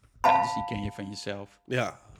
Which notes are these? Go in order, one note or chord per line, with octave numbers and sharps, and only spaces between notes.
F5 A5 B5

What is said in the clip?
ja, dus die ken je van jezelf. Ja,